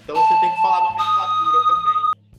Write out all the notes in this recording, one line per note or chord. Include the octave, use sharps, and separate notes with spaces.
A5
D#6